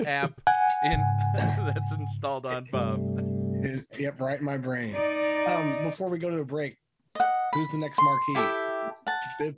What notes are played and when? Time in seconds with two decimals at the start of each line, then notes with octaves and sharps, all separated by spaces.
0.47 F#5 G#5
0.92 G#2 C#3
2.73 G2 C3 G3 A3
4.93 D#4 D5
7.15 D#5 F#5
7.53 B5
7.98 C6
8.35 E4 G4 A4 E5
9.07 F#5 A5